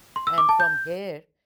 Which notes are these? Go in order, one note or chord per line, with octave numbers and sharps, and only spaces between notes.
C6
E6
D6
A5
G6